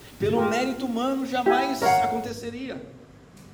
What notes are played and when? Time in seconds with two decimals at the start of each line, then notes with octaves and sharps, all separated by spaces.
0.35 F4 G4 A#4
1.46 E4 G4 E5 G#5
1.82 A#4 C#5 F5 F#5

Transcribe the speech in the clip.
Pelo mérito humano jamais aconteceria